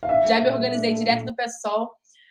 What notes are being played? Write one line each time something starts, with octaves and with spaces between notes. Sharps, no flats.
F5
D4 E5
A4
A#2
G3
D4
A4
A#2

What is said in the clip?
já me organizei direto do PSOL.